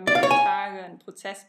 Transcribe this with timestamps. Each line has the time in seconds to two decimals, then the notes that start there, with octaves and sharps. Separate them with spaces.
0.07 D5
0.15 F5
0.23 C#5
0.31 G#5